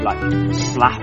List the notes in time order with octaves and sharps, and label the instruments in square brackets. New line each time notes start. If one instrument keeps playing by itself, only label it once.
[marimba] B2 D4 F#6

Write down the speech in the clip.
like slap